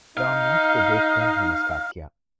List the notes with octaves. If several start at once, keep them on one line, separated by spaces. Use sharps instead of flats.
D#4 F5